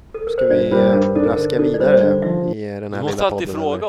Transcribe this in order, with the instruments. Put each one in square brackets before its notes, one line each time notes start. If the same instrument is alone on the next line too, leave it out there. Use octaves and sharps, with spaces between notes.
[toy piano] A4
A#4
C5
[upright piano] G2 [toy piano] D5
[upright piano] G3 [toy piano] C5
[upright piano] G2 [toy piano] A#4
[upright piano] D4 [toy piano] A4
[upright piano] D3 [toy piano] A#4
[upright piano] D4 [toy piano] A4
[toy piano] D5
[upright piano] G3 [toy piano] C5
[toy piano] C5
[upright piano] D3 [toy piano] D5
[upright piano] F3 [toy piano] E5